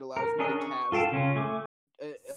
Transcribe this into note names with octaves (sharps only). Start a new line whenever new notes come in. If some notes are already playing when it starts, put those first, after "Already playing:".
A#4
C#4 D4 G#4 A#4 D#5
C#6
F4 A4 F5 G5 A5
C#3 C#4 F4
A3 G#5 D6